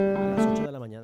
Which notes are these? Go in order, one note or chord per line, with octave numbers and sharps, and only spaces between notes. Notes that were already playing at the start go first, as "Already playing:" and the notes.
Already playing: G3
G3
A3